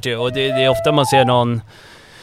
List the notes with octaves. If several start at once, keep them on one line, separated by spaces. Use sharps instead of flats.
D#5
E5
E5
A5
G#5
G5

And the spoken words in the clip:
det. Och det, det är ofta man ser någon